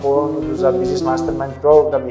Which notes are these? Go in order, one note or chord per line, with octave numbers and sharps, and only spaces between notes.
D#3
F#3
E3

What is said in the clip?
ponudu za Business Mastermind program